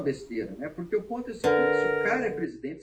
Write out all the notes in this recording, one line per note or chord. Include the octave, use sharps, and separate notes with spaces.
D3 A#4 B4